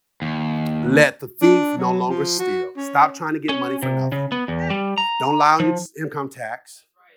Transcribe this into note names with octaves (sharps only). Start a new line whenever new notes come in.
D#2
D4
F#3
F3
F#4
C#4
C#4
C3
C#3
B3
E2
G3
A#5
F3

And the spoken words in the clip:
Let the thief no longer steal. Stop trying to get money for nothing. Don't lie on your income tax.